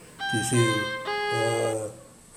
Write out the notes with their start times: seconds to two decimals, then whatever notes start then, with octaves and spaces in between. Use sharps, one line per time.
0.19 G5
0.56 C5
1.06 G#4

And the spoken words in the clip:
Quiere decir, ah,